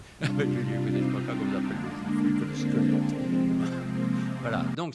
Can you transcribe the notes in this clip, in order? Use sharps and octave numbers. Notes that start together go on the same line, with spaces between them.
C3 G3 D4 F4
C4 D#4
D3 G#3 A#3 D4
C4
A#3
C3 F3 G#3 C4
A#3
C4